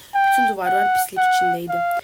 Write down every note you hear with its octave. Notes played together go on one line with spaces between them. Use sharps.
G5
F#5
F#5
F5